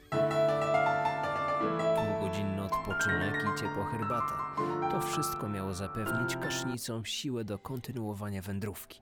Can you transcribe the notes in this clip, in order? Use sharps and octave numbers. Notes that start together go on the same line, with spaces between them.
D3 A3 E4 E5
E5
D5
E5
F5
A5
A5
D5
D5
D5
E3 A3 E4
E5
A5
C6
F6
G6
D3 A3 D4 A#6
A6
A#6
C6
A#5
E6
D6
C6
C6
D3 F3 A3 D4 F4 C6
A#5
G5
D6
E6
C3 F3 C4 E4 F6
A6